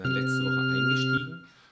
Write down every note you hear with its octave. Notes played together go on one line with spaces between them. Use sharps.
C3 F6